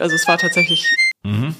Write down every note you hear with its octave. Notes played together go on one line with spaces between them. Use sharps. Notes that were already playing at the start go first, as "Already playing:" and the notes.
A6
G#5
A#6
D7
G7
A#6
C7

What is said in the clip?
Also es war tatsächlich Mhm.